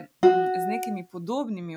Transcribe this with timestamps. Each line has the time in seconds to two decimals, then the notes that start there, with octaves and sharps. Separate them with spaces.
0.23 F#4